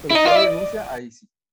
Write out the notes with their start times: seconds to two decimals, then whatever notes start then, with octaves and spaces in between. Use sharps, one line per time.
0.11 E4
0.15 D#4 D#5
0.25 F4
0.31 E4 D5